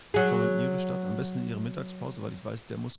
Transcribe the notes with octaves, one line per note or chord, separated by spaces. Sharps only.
F#3 G#4